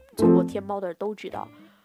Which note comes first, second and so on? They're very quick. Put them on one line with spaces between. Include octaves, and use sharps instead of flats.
A3 F3 C4